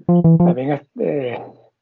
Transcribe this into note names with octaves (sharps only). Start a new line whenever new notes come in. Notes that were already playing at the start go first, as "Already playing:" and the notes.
F3
E3
F3